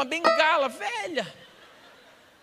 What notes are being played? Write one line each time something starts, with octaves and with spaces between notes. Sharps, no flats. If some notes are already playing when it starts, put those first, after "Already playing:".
D#5 E5